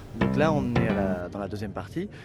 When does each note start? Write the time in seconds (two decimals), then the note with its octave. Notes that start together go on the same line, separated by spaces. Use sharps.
0.21 C2
0.75 C2 F2 A#2
0.89 D2 G3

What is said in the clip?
Donc là, on est à la, dans la deuxième partie